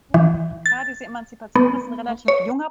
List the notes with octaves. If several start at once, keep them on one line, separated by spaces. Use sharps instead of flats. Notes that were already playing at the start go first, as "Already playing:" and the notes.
E3
A6
B3
C#5